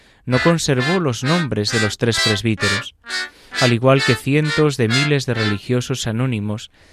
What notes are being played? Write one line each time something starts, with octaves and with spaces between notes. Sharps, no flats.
D4 F4 G#4 B4 E5
G3 C4 F4
G#3 C4 D#4
G#3 C4 D#4 G4
E4 G4 C5 E5 G5
G#3 C#4 F4 A#4 D5
A#3 D4 F#4
G3 B3 E4 A4
D#4 F#4 A4
D4 F4 A#4
B3 E4 A4 C#5 F5
A3 C4 F4 A4